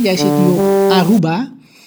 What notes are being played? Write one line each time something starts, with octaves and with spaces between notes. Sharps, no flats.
D3
G3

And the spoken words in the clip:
Jij zit nu op Aruba,